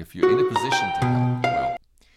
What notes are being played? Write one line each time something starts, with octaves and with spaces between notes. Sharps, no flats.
F#4
A#5
G5
B2
F5